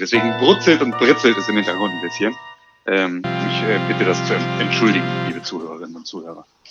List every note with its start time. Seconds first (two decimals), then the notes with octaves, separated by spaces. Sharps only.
0.14 A#2 B3 B4 E5 F#5 A5
0.92 D5 A#5
3.24 C3 F3 G3 F4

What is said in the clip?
Deswegen brutzelt und britzelt es im Hintergrund ein bisschen. Ähm, ich äh, bitte das zu entschuldigen, liebe Zuhörerinnen und Zuhörer.